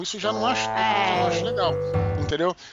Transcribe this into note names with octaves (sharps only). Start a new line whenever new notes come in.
A2 C5
G#1 B4
G1
A1 E2 G2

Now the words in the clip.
Isso já não acho, é. já não acho legal, entendeu?